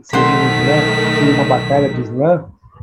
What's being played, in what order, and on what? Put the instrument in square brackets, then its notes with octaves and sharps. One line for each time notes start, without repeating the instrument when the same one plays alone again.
[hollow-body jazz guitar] B1 [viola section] D#3 A3 [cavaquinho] C5 F#5 C6 [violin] B6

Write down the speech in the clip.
que seria o Islã, seria uma batalha de Islã.